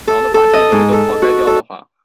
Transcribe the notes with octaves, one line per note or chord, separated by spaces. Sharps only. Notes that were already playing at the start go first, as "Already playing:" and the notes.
A4
A4
D#5
G#2
A4
F#4
A4